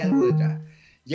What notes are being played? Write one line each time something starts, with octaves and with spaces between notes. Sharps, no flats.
F#3
C#4
F#4
D#3